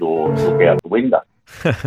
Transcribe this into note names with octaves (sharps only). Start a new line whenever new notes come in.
A#4
C#3 A3 A4
F#3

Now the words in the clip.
or look out the window.